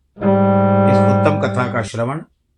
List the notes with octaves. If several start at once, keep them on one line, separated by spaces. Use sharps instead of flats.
G#2 G3